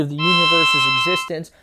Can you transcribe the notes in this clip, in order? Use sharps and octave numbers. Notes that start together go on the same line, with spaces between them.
C6 E6